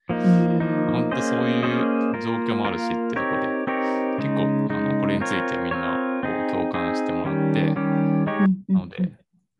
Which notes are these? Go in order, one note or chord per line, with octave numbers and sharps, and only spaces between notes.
F3 A#3 D#4
F3 A#3 D#4
A#3 C#4 G#4 C5 D#5
A#3 C#4 G#4 C5 D#5
A#3 F4 A#4
A#3 F4 A#4
C4 D#4 G4 A#4 C#5
C4 D#4 G4 A#4 C#5
C#3 G#3 D#4
C#3 G#3 D#4
C4 F4 A#4 C#5
C4 F4 A#4 C#5
C4 D#4 G#4
C4 D#4 G#4
D#3 G3 C#4 G4
D#3 G3 C#4 G4
G#3 D#4 G4 C#5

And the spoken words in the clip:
うん。本当そういう状況もあるしってとこで、結構、あの、これについてはみんな、こう、共感してもらって、うんうんなので、